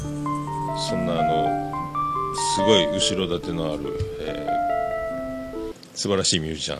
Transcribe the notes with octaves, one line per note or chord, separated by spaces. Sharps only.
D4
C6
G4 A#5
E5
A#3 E5
F5
D4 G4
G5
D4 C6
D6
G4 C6
A#5
A3 D5
E4 A4
D4
A4
D4 E5
F5
A4 E5
E5
C4
E4 A4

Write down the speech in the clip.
そんなあのすごい後ろ盾のある、えー素晴らしいミュージシャン。